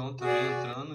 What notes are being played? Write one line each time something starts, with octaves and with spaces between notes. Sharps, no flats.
F#4 G#4 D5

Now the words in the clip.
ontem também, entrando.